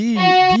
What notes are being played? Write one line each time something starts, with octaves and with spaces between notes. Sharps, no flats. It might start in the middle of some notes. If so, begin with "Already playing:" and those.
F#4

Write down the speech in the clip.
är, ju, det är